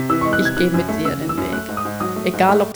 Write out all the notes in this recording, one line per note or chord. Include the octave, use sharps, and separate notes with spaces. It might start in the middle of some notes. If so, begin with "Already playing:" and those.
Already playing: C3
E3 E6
C#6
G#3
F#6
C3 G#6
E3 F#6
F#2
A3
C#3 E6
E3
E6
F#2
A3 F#6
G#2
D#6
G#2
F#3 D#6
A3
G#2
A3